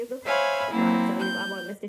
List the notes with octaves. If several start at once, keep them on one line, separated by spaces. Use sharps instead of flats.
C5 C#5 E5 F5 G#5 B5
F#3 A#3 C4 E4
G6